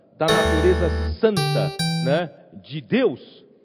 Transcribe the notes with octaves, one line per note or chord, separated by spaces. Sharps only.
E3 G3 A3
D#2
D3 G4
E3 G5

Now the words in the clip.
da natureza santa né, de Deus,